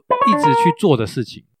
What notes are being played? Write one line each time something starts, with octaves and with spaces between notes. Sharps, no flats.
B4
C#5
D4
A#4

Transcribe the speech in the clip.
一直去做的事情。